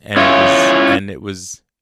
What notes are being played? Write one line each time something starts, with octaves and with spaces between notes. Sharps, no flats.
C#4 E4 F4 C#5